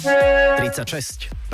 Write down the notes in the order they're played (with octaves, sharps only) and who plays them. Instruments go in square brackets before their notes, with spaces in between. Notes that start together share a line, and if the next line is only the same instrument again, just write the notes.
[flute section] C#4 C#5 F#5